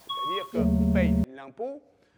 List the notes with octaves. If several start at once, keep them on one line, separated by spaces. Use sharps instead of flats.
C#6
D#2 C#3 F#3 A3